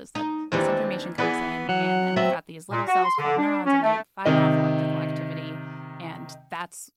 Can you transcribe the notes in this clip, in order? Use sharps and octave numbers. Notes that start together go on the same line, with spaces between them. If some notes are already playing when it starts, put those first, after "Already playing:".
D#4
D#2 E3 C4 D4 D#4 G4
E3 B3 G#4 B4 D5
F#3 F#5
B3 C4 F#4 E5
A#2
F#4
C6
D3
D4
C#4
A3
C3 D#3 D#4